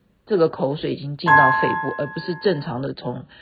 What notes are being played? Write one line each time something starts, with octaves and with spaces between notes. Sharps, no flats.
A5 A#5 C6 G#6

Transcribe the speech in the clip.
这个口水已经进到肺部，而不是正常的从